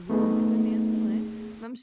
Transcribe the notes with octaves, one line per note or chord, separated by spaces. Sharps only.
A3 B3 D#4 G#4